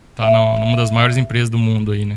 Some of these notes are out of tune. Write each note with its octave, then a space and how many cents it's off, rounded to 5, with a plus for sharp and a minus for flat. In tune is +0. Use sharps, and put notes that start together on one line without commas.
E5 +15